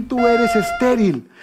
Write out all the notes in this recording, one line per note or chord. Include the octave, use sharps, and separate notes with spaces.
F5